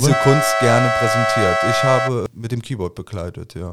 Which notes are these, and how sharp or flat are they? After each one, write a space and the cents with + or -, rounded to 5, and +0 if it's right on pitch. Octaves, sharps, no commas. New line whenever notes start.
C#5 -10 E5 -5 G5 -45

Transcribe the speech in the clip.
diese Kunst gerne präsentiert. Ich habe mit dem Keyboard begleitet, ja.